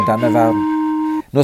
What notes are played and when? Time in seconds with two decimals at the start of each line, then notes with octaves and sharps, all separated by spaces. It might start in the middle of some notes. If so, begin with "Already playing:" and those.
Already playing: C6
0.18 D#4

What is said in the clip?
denne verden. Nå